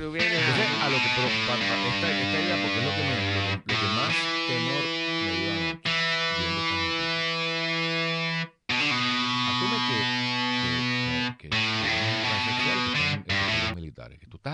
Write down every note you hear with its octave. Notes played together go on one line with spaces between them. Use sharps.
A3
B2
B2
A2
B2
A2
G2
B2
A2
E3
E3
B2
D3
B2
A2
G2
A2
B2
B2
D3
G2
A2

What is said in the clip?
tú vienes a... entonces a lo que, pero pa- pa- esta, esta idea, porque es lo que me, lo que, lo que más temor me dio anoche viendo estas noticias. Asume que, que, que, que- uno es un transexual que están en, que están los militares, que tú estás